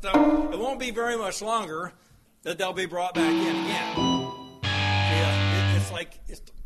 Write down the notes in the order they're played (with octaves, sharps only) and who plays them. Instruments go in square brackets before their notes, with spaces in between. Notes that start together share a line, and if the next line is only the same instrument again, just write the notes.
[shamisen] D4 D#4
[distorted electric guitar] A2 F#3 [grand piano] E3
[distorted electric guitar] E3 A3
[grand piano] F1 C3 [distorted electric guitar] B5
[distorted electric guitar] G2 G#5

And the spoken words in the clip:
Now, it won't be very much longer that they'll be brought back in again. See, uh, it, it's like it's,